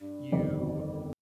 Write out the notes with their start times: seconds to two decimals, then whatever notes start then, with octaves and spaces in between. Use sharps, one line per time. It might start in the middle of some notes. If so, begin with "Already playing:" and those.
Already playing: G2
0.32 G1 F2 D#3 G3 C4 D5